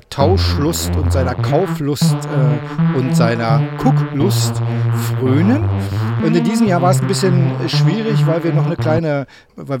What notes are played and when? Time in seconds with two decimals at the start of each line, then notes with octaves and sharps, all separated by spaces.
0.21 G2
0.32 F2
0.67 E2
0.84 F2
1.03 F2
1.38 A#2
1.49 D3
1.61 E3
2.01 E3
2.09 D3
2.78 E3
3.49 D3
4.20 A#2
4.55 A#2
5.26 A2
5.61 G2
5.91 G2
5.96 A2
6.09 A#2
6.20 A3
6.32 A#3
6.66 C3
7.02 C3
7.73 D3
8.78 A#2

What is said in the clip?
Tauschlust und seiner Kauflust äh, und seiner Gucklust frönen. Und in diesem Jahr war es ein bisschen schwierig, weil wir noch eine kleine, weil